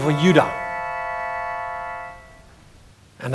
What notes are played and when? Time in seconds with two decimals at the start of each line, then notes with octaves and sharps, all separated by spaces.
0.01 C5 E5 F5 A5 B5 C#6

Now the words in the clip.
van Juda. En